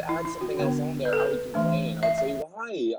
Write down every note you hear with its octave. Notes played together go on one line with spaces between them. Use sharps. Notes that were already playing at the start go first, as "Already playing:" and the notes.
Already playing: E3
E4
E4
F#4
D3 B3 D4
B4
A4
B4
E3 A3 D4
E5
E5